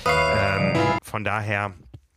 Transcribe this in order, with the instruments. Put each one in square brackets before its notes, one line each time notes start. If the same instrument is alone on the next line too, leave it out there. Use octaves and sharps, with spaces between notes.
[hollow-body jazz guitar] D#2 [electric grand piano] B4 F5 C#6 [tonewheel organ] C#5 E5 [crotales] D#6 C7
[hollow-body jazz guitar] C#3 E3 F#3 [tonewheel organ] D5 D#5
[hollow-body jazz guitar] C2 G#2 B5 [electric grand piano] E4 F4 [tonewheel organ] B4 G#5 E6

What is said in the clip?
Ähm, von daher,